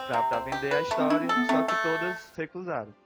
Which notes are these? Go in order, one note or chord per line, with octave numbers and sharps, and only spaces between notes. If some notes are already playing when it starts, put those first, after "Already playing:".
Already playing: C4
C3
C4
G4
B4
A3
C4
D4 E4
C4
A4
B3
A3 C4
A3